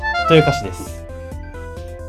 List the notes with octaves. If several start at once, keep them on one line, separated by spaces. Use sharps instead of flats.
A5
F5
E5
F5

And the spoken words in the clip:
という歌詞です。